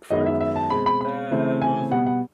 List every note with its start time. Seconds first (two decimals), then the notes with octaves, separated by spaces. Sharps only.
0.10 F#2 D#3 G#3 B3 D#5
0.26 E5
0.41 E5
0.56 A5
0.70 B2 G#3 C4 B5
0.86 B5
1.01 B5
1.31 C#3 E3 A3 C4
1.62 G#5
1.91 B2 G3 B3 F#5
2.06 F#5